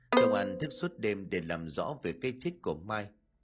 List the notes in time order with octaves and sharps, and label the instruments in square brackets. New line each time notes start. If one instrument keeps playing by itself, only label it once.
[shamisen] B3 C5